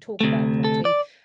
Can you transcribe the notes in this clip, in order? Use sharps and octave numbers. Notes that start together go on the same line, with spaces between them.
D2 C3 A3
A4
D5